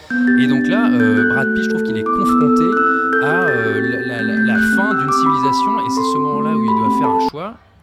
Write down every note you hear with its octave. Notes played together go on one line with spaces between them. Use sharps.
B3 G6
G4 A6
D4
B3
B3
A4 G6
F#4 F#6
A3
A3
A4
E4
B3 D6
B3
E6
A4 E6
E4
F#6
C4 E6
C4
A4 G6
F#4
G6
G4 A6
C4
C4 A6
G4
A3 G6
A3 G6
G4 F#6
C4
G4 E6
C4 D6
C4 B5
G4 B5
C4
C4
A4 C6
F#4
A3
A3
G4 B5
C4
A4 A5